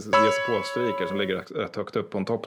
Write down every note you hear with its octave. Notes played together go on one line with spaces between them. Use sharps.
C#5 B5 E6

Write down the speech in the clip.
ge sig på österrikare som ligger rätt högt upp på en topp.